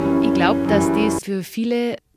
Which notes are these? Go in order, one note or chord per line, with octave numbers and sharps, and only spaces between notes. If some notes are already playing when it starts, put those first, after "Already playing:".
Already playing: F#2 E3 G3 C#4
F#2 E3 G3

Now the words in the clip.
ich glaube, dass das für viele